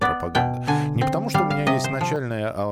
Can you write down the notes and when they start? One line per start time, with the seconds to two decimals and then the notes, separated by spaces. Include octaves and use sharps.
0.01 B3 D5
0.35 B2 G5
0.67 D3 G#5
1.01 C4
1.34 G3 F5
1.50 F5
1.67 C3 D#5
1.84 C5
2.01 F3